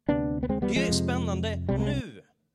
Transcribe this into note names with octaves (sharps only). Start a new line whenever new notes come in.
D2 C3 B3 D4
B3
G#3 C4
G3 B3
F3 G#3
F2 C3
C2 C3 G3
G#3